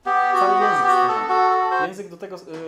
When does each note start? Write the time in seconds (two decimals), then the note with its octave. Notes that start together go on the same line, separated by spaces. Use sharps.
0.06 B3 G4
0.34 F#4
0.47 B3
0.61 G4
0.84 G4
0.88 F#4
1.08 A4
1.29 F#4 A4
1.50 A4
1.71 F#4 C5